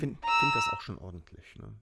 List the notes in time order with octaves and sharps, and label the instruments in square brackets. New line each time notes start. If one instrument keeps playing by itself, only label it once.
[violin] A#5 E6